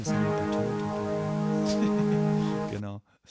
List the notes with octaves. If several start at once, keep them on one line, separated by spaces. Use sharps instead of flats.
D#3 G#3